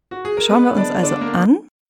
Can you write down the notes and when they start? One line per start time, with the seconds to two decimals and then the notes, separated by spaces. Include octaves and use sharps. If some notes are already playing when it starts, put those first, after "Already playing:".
0.11 F#4
0.25 G#4
0.37 A#4
0.50 G#3 B3 B4
0.77 D3 D4 D5
1.03 D3 D4 D5
1.21 A#3 A#4